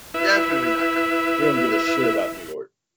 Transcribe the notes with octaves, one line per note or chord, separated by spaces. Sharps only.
E4 B4 E5